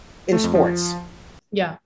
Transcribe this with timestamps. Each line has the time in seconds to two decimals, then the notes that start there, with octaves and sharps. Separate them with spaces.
0.33 A3
0.44 F2
0.55 F3